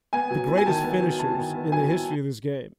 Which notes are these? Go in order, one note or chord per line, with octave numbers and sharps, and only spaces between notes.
B3 G#5
F#3
E4
G#5
D#3 A5
B3
F#3
E4 A5
D#3
B3
F#3 G#5
E4